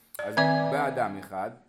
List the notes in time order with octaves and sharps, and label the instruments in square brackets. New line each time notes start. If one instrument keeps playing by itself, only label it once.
[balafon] D5
[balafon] D#3 C4 D6 [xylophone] D5 E5 G#6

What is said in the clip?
אז בא אדם אחד